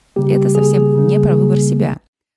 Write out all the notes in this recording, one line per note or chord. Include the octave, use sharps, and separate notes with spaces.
C#3 G3 A#3 G4
G#4
C#3 G3 A#3